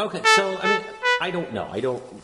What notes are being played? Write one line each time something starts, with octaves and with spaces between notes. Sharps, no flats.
A4
A4
B4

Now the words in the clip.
Okay, so I mean, I don't know. I don't.